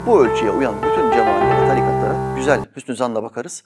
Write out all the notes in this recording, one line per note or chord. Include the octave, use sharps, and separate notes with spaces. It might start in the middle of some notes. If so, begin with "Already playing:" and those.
Already playing: C2 C3 F3
A4
A4
A4
G4
F4
C2 C3 G3 G4
A4
G4